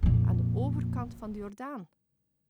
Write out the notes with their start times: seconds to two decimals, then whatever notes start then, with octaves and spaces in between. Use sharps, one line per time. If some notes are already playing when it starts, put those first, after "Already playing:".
0.03 F2 A#2